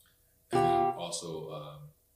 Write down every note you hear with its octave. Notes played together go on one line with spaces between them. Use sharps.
B2 F4 G4